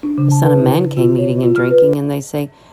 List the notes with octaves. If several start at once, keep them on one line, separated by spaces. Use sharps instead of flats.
D4
C#3
A5
B4
E4
F4
C#5
F4
F6
B4